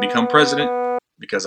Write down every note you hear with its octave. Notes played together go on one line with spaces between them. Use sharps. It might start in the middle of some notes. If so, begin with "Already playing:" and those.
Already playing: B3
B3